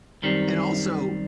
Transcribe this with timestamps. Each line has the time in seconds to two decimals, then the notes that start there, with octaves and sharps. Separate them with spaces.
0.22 F#2 D#3 G3 C4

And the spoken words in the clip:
And also,